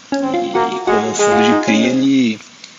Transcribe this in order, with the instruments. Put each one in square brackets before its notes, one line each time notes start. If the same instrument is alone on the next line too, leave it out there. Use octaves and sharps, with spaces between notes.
[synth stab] C#4
[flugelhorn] C4
[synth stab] F4
[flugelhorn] A#3 [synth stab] F#4
[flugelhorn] G#3 [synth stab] F#4
[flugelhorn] G#3 [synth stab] G#4
[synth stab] F4
F#4
D#4
C#4
C4